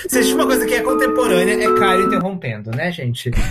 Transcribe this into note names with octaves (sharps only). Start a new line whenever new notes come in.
C4 F#4 A4
D#4 A4
D#4 A4 D#6
B3 F#4 A4
B3 F#4 A4 E6
E6
A3 C4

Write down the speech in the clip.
Se existe uma coisa que é contemporânea, é Caio interrompendo, né, gente?